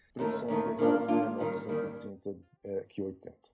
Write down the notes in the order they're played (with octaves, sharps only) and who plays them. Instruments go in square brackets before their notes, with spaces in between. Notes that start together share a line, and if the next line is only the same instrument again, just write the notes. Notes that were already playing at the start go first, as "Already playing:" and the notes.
[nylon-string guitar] D#2 D#3 A3
D#2 D#3 A3
D#3 A#3 D4 F4
D#3 A#3 D4 F4
D#2 D#3 G3
D#2 D#3 G3